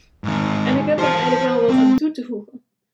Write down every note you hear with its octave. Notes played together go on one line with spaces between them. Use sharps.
G#2 D#3
C5 A5
C4